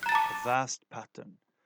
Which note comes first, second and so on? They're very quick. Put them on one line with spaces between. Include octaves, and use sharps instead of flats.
F#6 A#5 A6 A5 D6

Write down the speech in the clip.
A vast pattern